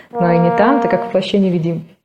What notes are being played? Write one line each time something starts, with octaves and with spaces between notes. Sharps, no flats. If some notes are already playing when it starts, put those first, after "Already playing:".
A#3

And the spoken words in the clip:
но и не там, ты как воплощение невидим.